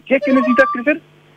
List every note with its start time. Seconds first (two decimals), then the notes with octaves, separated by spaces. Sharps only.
0.22 D5
0.28 C#5
0.35 C#6
0.42 D#5
0.49 D6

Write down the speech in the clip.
¿qué es que necesitas crecer?